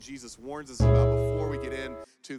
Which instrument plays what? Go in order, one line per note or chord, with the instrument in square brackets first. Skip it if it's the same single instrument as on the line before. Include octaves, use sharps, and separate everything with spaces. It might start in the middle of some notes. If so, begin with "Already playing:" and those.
[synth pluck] C#2 [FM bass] A#2 [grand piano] E4 G#4 C#5